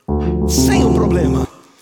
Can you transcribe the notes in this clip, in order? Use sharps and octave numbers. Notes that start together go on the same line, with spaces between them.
D2
F3
D2
C3
D2
F3
D2
C3